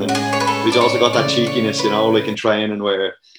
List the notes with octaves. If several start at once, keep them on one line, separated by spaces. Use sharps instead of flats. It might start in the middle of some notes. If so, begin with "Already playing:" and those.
Already playing: A2 G#3 C#4 E4
F#4
G#4
C#5
B4
A4
D5
C#5
C#3 E3 A3 D5
C#5
B4